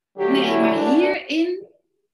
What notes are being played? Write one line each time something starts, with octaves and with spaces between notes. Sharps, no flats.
D3 F#3 A3 C#4 G4
E4
D4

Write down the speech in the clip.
Nee, maar hierin